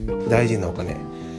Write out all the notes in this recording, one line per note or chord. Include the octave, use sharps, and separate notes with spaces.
G2 A#4
A4
F3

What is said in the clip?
大事なお金、